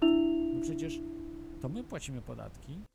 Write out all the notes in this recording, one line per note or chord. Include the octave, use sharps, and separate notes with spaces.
D4 E4 E5 F7